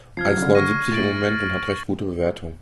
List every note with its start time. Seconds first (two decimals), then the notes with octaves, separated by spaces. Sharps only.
0.17 F3 F6 G#6 C7
0.30 F#3
0.38 C#3
0.42 D3
0.55 C#6 F6 A#6 D#7
0.92 A2 A6 D7 F#7